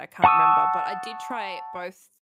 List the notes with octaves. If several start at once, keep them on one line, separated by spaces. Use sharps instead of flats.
F#5 A5 C#6 D#6 E6